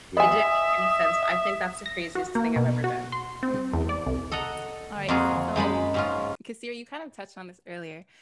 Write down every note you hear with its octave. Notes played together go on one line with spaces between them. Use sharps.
B4 D#5 E5 G#5 D#6
A#6
F#4
A#3
B2
F#4
C6
C4
E2
D5
C2
A4 D#5 F#5 A#5
F2 A#3 F4 F#4 G#4
F#2 G#3 A5 B5
G#2 C#4 F4